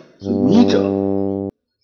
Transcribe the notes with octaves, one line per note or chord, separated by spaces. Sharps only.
G2